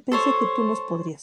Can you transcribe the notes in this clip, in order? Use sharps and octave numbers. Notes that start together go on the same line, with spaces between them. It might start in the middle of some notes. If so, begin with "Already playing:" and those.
A4 C5 C#5